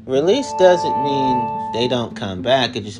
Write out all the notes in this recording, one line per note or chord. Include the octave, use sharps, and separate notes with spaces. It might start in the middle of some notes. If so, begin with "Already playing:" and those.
A3 D5 A5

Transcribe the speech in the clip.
release doesn't mean they don't come back. It just